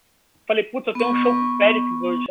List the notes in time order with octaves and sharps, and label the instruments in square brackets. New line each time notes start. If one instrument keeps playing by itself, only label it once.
[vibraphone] B3 C#6